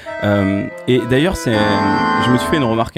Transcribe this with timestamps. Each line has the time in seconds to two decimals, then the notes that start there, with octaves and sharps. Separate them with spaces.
0.06 D#4 E5
0.68 F3
0.97 E4 B4
1.52 E2 A3 C4 D4 C6 G6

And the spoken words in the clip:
Euh, et d'ailleurs, je me suis fait une remarque.